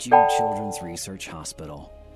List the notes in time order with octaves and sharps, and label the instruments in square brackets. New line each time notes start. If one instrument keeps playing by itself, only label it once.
[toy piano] A4 D5 F#5 G5 A5 B5